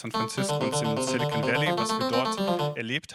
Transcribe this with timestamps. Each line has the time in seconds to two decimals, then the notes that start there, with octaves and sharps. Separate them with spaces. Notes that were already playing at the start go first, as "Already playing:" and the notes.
0.14 A3
0.38 G3
0.49 D3
0.61 C3
0.73 D3
0.85 D3
0.97 C3
1.08 C3
1.19 D3
1.32 D3
1.43 C3
1.55 D3
1.66 F3
1.78 A3
1.89 A3
2.01 C4
2.13 C4
2.25 A3
2.38 G3
2.48 F3
2.59 D3